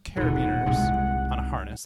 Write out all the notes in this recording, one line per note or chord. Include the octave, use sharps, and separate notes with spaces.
D#1 B2 D#4 F#5
C2 C3 G#3